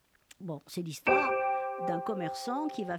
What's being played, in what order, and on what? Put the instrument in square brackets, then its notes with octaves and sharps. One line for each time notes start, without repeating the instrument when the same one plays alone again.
[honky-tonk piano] G4 C5 D6 G6 D7 E7